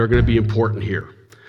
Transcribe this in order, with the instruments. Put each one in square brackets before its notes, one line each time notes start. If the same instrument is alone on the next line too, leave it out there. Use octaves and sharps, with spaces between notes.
[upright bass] G#2